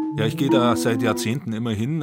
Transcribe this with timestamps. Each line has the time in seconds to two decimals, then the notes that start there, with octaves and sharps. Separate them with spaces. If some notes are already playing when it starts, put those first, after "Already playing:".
Already playing: D#4
0.12 D3
0.30 E3
0.49 A#3 E4
0.69 B3
0.88 C4
1.07 B3 F4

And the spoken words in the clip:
Ja, ich gehe da seit Jahrzehnten immer hin.